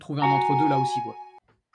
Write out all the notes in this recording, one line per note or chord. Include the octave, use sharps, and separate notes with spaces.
F#4 F#5 G#5 A#5